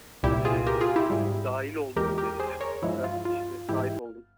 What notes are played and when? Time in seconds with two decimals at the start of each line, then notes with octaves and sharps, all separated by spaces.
0.23 C2 A#2 G3 E4 G4
0.45 F4 G#4
0.67 G4 A#4
0.81 F4 G#4
0.96 E4 G4
1.10 G#2 G3
1.96 E2 E3 G#3 G4 A#4
2.18 G4 A#4
2.40 G#4 C5
2.60 A#4 C#5
2.82 G2 F3 G#3 E4
3.04 F4
3.25 F4
3.69 G#2 E3 G#3 E4 G4